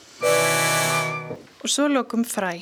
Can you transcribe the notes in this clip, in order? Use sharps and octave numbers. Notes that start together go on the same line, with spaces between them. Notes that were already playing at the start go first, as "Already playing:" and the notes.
B2 D#3 E3 C#4 E4 B4 D5 D6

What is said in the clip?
Og svo lokum fræ.